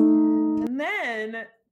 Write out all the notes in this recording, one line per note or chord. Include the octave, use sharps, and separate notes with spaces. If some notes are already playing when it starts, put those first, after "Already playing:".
Already playing: A3 D#4